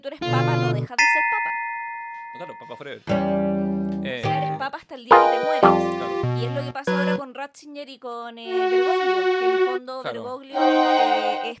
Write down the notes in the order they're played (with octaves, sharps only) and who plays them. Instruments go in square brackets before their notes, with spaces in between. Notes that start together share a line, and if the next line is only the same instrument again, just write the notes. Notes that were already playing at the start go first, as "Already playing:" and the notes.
[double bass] B2 D3 [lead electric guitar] F4
[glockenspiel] A#5 A6 B6 C7 D#7
[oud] E2 G3 C#4
D#3 G4
[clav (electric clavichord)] F4 G#4 A#4 [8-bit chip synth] B4 D#5 G5
[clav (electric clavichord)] F2 G3 [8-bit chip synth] F4 G4
[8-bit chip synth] B2
F#3 B4 G#6
[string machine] F#4
[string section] D#4 C5 F#5 G5